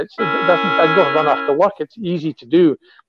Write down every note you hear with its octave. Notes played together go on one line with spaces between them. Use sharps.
C#4 E4 A#4 G#5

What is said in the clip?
It's, it doesn't. I go run after work. It's easy to do.